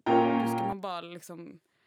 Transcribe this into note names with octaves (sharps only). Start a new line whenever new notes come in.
A#2 A#3 C#4 G5 A#5